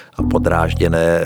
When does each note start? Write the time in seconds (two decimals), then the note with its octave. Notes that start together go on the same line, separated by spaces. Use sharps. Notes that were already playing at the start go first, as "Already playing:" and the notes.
0.19 E1 B3 D4
0.51 E1